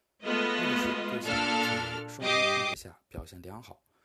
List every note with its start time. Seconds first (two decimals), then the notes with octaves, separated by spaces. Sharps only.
0.24 G#3 A3 B3 F4 B4 D#5
1.25 A#2 D4 A4 F6
2.21 G2 G4 D#5 D6 D#6 C7